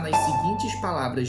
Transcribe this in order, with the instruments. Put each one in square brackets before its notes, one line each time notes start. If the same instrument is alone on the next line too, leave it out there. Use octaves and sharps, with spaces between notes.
[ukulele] A5